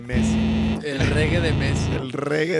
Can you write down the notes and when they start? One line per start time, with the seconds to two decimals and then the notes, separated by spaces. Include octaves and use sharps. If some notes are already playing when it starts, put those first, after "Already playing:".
0.12 B1 E2 A3
0.99 G#1 E2 A2 C#3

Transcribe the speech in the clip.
Messi. El reggae de Messi. El reggae